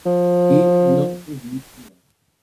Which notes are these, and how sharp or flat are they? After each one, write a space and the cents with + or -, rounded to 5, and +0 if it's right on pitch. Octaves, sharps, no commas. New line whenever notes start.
F3 +20